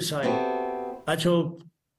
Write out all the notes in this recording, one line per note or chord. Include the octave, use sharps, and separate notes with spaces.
B3 C4 E4 F#4 G4 A4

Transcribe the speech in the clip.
sei. Also